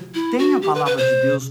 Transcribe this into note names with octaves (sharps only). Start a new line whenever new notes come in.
E4
F#4
G4
B4
B4
C5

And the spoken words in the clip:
tem a palavra de Deus